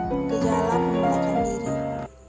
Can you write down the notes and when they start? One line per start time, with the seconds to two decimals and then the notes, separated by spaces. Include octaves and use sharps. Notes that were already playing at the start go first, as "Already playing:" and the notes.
Already playing: F2 F3 G#3 D#5 F#5
0.10 C#3 B4
0.30 C#5
0.41 F2
0.52 A#4
0.72 F3 A#4
0.94 C#5
1.03 C#3 F5
1.14 D#5
1.35 A#3 F5
1.66 C#2 D#5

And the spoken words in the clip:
gejala penolakan diri.